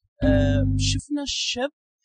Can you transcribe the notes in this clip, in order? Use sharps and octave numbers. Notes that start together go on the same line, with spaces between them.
G1 C4